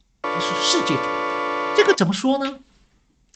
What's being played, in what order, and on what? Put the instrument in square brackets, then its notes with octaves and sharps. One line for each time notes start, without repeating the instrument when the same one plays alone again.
[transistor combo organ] D4 F4 A4 B4 C#5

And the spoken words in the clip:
还是世界主义的。这个怎么说呢？